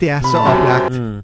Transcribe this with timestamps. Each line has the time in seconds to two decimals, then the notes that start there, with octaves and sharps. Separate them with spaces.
0.24 B5
0.35 A5
0.45 F#2 F#3 C4 G4 G5
0.71 G5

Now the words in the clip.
det er så oplagt. Mm.